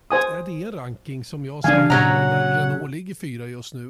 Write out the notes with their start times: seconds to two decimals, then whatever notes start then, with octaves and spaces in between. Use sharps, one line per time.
0.11 C5 G#5 D#6
1.64 C#3 E3 D4 F5 G#5
1.90 A#2 C#3 F#3 C#4 F#5 A#5